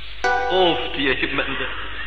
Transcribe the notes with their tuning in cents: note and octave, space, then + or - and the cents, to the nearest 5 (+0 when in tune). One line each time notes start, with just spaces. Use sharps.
G4 +0 B4 -5 F#5 +0